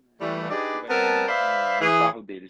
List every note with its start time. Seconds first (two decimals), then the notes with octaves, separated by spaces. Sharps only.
0.21 E3 G3 A3
0.50 D4 D#4 G4 G#4 B4 D5
0.90 G3 B3 C4 A#4 A5
1.28 B4 C5 D5 E5 F5
1.81 E3 G#4